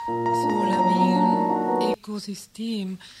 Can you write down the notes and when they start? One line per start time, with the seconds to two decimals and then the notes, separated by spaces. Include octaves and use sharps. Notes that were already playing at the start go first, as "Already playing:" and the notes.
Already playing: A#5
0.08 A#2
0.26 A#3 A#5
0.43 D4
0.50 A#5
0.61 F#3
0.73 A#5
0.78 F#3
0.96 F#3
1.15 D4
1.33 D#3
1.49 F#4
1.68 B3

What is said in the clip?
so labilen Ökosystem